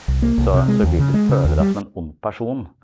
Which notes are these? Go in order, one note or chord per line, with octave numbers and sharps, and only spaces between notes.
C2
A#3
C2
C3
G#3
D#2
C#3
G#3
C#3
D#2
G3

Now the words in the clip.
så, så vil du føle deg som en ond person.